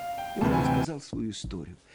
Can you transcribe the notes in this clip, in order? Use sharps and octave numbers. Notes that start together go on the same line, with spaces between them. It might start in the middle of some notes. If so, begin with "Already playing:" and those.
Already playing: F5
G5
D2 C3 E3 G3 A5
G#5
G5